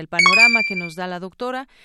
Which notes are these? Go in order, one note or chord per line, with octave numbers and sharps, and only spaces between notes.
C#7
C#6
D#7
D7